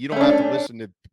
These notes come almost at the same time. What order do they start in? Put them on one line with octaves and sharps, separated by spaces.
A3 C#4 D4